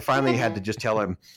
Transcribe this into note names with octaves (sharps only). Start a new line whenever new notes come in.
F4
G#4
F4
C4
E3